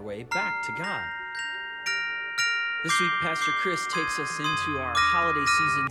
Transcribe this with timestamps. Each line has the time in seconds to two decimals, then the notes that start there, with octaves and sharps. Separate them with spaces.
0.31 A#5 F6 C7
0.84 G6 A#6 F7
1.35 G6 A#6 F7
1.86 F6 A#6 D7 F7
2.38 F6 A#6 D7 F7
2.89 D6 G6 C7 G7
3.41 D6 G6 C7 G7
3.93 C6 D#6 G#6 D#7
4.44 C6 D#6 G#6 D#7
4.95 D6 F6 A#6 D#7
5.46 D6 F6 A#6 D#7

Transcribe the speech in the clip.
way back to God. This week, Pastor Chris takes us into our holiday season